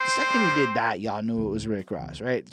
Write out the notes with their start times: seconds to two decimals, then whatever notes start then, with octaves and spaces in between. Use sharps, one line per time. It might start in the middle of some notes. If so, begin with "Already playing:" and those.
Already playing: C4 C5
0.27 G3 A#3 G4